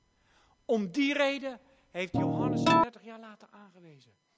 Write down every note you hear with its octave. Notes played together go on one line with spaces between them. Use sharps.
F#2 A#2 D#3
D2
F#1
D#1 E4 A5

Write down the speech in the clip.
Om die reden heeft Johannes hem 30 jaar later aangewezen.